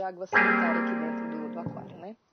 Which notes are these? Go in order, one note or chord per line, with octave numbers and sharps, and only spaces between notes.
G3 A#3 C4 G4 G#4